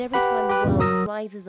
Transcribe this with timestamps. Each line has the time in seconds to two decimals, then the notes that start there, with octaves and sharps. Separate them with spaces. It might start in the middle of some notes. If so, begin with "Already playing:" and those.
0.14 G4 B4 F#5 B5
0.49 G4 B4
0.64 E2 G2 A#2 C#3 G3
0.79 F#3 A#4 D#6 E6 A#6